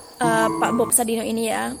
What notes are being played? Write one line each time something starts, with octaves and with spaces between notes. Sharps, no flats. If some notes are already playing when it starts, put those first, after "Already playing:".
E3 A#5 C6
B5 C#6
A2 C6 D6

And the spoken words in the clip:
uh, Pak Bob Sadino ini ya.